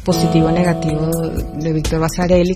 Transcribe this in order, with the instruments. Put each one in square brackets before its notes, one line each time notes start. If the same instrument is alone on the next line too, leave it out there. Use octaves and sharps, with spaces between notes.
[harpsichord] E2 A2 E3 F#3